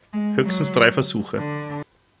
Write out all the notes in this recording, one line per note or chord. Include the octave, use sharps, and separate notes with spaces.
G#3
F#3
D3